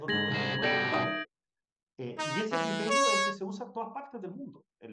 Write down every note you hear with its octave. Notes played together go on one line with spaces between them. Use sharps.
G#2 G#3 G#6 A#6 F#7
C2 C5
B2 G3 A4 D5 G5 G6 A#6 D7
D#4 E5 D#6
D#4
E3
C#5